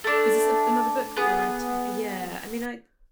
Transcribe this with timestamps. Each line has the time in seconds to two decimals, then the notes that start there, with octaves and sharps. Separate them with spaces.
0.04 A3 D4
1.17 B3 G#4